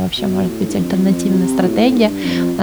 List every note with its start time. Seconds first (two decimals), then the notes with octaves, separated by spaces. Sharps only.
0.17 B2
0.47 A2
0.68 G2
0.77 F2
1.06 F2
1.35 C3
1.61 B2
1.65 A2
1.90 A2
1.95 G2
2.24 F2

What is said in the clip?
вообще может быть альтернативная стратегия. У